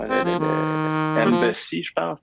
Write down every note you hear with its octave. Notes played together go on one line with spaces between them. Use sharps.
C4
F3
D#3
G3
F3